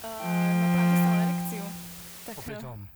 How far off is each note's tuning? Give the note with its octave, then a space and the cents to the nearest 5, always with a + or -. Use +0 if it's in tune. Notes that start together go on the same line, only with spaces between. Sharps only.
F3 +0 G5 +15